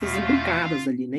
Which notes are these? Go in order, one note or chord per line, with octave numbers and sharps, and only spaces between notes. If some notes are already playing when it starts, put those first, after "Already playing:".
Already playing: E2 B2 A3
F4 F5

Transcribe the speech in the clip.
imbricadas ali, né?